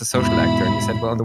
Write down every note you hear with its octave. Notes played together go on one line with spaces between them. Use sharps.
E2 G#2 B2 E4 B5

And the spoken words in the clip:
a social actor. And you said well on the